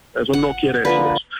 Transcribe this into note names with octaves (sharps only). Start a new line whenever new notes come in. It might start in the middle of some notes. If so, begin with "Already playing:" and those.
F#5
D3 F3 A#3 B4